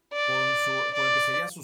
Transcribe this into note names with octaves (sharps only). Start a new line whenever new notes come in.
D5
D5